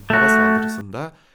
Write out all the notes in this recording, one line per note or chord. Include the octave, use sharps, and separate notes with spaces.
A3 F#4